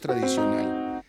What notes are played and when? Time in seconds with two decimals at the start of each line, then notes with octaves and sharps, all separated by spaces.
0.09 F#4
0.23 C4
0.37 D#4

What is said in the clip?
tradicional.